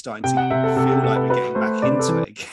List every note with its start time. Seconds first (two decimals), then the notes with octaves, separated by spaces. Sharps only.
0.24 C3 G5
0.37 F#5
0.50 C3 E5
0.64 A4
0.76 C3 A4
0.89 A4
1.03 C3 A4
1.16 B4
1.30 F#4 B4
1.55 A3 C5
1.82 C3 D5
1.99 A4
2.08 E3